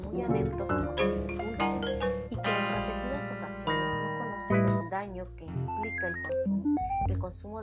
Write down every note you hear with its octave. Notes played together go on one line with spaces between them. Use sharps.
F3 F#3
A#2 C#3 F3 F#3 G#4 A4
F4
F#2 D4 E6 F#6
F#3 G3 F4 G#4 C5 B5
F4
G3 E4 A#4 F#5 G#5 A#5
A#4 C5
F#3 B4 G#5
G3 G#3 F4
D#3 B5 A#6
A2 G3 E4 B4 D#5
C3
A5
C7
G#6
A#6
C5
G3
D4
F#5
G5
F#2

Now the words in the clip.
muy adeptos a consumir dulces y que en repetidas ocasiones no conocen el daño que implica el consumo,